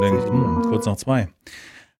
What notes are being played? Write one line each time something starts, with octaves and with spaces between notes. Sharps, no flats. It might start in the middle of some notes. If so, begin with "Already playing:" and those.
Already playing: B4
F#3
A#3
A#3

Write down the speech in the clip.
denke, tatsächlich, hm, ja. kurz nach zwei.